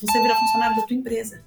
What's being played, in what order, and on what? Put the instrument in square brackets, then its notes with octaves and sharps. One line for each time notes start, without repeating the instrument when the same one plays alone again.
[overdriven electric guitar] A5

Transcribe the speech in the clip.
Você vira funcionário da tua empresa.